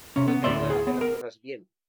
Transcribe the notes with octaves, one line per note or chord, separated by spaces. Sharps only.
C3 C#4
B3
D2 A2 C5 D5 E5 C6
G#4
B3
A#4